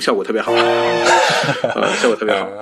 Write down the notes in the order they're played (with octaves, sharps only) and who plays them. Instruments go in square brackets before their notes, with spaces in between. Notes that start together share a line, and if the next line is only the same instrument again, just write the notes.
[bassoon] A#2 [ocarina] F4 [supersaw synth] D#5 F#5 A5